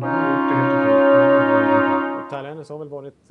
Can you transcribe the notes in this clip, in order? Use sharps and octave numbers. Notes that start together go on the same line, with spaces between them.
C#4 D#4 F4